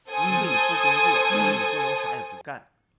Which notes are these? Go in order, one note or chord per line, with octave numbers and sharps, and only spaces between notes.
A4 C5 G#5 D#6